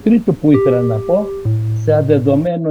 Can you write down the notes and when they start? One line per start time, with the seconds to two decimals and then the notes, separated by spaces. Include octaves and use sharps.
0.54 G4
1.45 A2